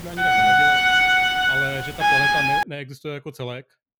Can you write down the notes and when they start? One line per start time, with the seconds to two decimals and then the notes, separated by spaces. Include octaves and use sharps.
0.20 F#5
2.02 G#5